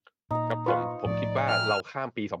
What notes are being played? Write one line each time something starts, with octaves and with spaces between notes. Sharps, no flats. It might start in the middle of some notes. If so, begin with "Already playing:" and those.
A#2 D#4 A#5
F4 B4 C#6
A2 F3 A3 D5
E5 G5 G#5 F6